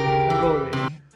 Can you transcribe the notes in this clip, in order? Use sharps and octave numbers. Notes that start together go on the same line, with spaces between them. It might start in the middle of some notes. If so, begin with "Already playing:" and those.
Already playing: C#3 G4 A#4
E3
C3